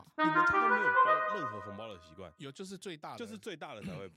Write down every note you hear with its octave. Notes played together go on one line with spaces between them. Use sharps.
D#4
F4
G4
B4
B4
C5
D#5